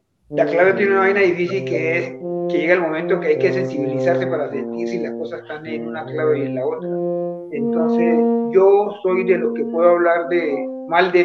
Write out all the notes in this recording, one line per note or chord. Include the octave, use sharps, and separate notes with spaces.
D3
A#2
C3
F3
F3
C3
C3
A#2
A#2
C3
F3
A#3
A#3
C4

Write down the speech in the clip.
la clave tiene una vaina difícil que es que llega el momento que hay que sensibilizarse para sentir si las cosas están en una clave y en la otra. Entonces, yo soy de los que puedo hablar de mal de